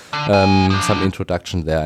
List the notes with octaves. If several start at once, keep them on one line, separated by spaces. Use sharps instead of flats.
D3
A3 G#5
F3 D4